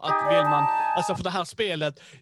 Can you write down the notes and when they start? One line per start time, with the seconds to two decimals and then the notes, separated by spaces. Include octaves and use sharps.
0.07 D#4 G4 G#5
0.26 D5
0.46 A5
0.79 G#5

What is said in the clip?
Att vill man, alltså för det här spelet,